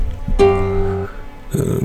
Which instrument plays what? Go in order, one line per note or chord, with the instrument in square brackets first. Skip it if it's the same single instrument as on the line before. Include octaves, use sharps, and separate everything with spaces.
[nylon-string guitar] F#2 G4 F5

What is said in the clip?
E,